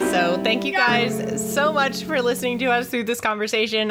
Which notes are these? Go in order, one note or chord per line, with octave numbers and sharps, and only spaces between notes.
G3 A#3 C4 D#4 E4 G4
F#2 C#3 A3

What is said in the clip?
So thank you guys so much for listening to us through this conversation.